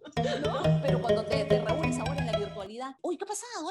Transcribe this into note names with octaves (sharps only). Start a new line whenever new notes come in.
A#3
A4
D#3
F#3
G#3
C#4
G#3
E4
B3
G5
G#5
E5